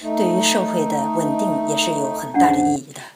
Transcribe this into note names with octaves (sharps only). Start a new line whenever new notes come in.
A3 D#4
E2 G#2 C#4 D4 F#5